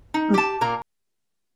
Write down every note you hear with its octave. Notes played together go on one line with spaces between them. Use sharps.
D#4
G4 A5
A#2 A#3 A#5